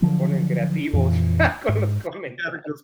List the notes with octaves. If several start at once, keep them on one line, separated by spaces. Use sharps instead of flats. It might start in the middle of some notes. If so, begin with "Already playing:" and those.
D3 F3 F#3
F2 A#2 E3
G#2